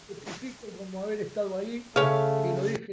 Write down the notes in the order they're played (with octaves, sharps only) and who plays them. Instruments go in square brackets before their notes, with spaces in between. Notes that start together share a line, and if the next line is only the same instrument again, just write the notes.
[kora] C#3 [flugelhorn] A3 [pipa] C#5 F5